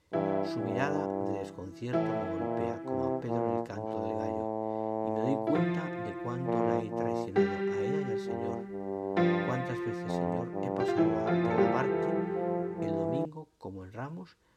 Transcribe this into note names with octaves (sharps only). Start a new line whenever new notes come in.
G2 E3 E4
G2
A2 E3 E4
A#2
C3
A#2
A2
E4
F3 F4
A#2
A#2
G3 G4
A#2
G2
F3 F4
F2
G2
G4
F4
A2 E3 E4
F3 F4
A#2
A4
G3 G4
E3
F3
E3